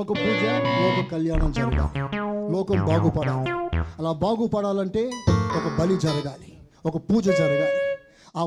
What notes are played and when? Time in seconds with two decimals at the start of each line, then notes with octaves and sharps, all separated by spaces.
0.15 A#2 B3 C#4 D4 C#5
0.65 C2 B5
1.33 D1
1.56 A#3
1.72 D2
1.95 C#3
2.12 G#3
2.73 G2
2.90 G#2
3.22 C3
3.46 F4
3.73 E2
5.12 B5
5.27 F2 G#2 F3 A3 A#3
5.50 D2 C3 B5
6.06 E4 A4 D#5
7.27 C#5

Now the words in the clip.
ఒక పూజ లోక కళ్యాణం జరగాలి. లోకం బాగుపడాలి. అలా బాగుపడాలంటే ఒక బలి జరగాలి ఒక పూజ జరగాలి. ఆ